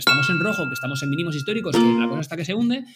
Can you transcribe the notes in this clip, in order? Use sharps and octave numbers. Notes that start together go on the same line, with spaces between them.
C#6 F6 E7
A#3 F4 A#4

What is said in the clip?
estamos en rojo, que estamos en mínimos históricos, que la cosa está que se hunde,